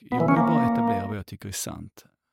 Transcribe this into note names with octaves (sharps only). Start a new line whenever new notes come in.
B3
E3
C#4
A#3